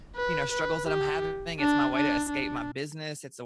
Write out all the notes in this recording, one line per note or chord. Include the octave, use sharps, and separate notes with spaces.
B4
B4
G4
D4
D4
D4